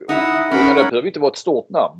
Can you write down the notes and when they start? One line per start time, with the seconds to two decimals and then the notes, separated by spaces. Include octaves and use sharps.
0.09 D#4 E4 E5 F#5 D#6
0.51 C#4 A#4 F#5 B5
0.76 C#5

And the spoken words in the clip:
och jag menar, det behöver inte vara ett stort namn.